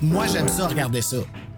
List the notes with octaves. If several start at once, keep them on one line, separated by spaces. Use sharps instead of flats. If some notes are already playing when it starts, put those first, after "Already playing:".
F1 F2 C3 D#3 G4
D#3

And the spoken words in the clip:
Moi, j'aime Ouais. ça, regarder ça.